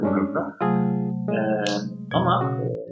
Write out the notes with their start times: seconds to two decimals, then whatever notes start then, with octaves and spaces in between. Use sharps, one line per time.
0.03 G#3 C#4 D4
0.61 C3 F#3 A3 F4 G#4
1.28 G#3
2.11 F2 B2 G#6
2.41 C#3 F#4